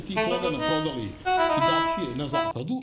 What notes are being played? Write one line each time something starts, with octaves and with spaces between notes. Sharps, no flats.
A3
B3
B3
D#4
F#4
E4
D#4
E4
E4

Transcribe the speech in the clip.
tih Logana prodali i dačije na zapadu